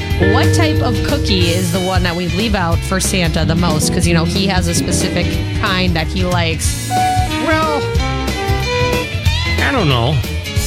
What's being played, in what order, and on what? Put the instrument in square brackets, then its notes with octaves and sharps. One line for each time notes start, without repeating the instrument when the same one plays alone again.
[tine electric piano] G2 D#4 A#4 A6
[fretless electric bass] G2
F#2 A#2 D3 F#3
E3 F#3 A3 B3
E3 F3
G#1 F#2 C3 C#4
F#1 E3 G3 D4
[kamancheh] F#5
D#4
A#4
C4
G4
B4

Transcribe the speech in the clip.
What type of cookie is the one that we leave out for Santa the most? Because you know he has a specific kind that he likes. Well, I don't know.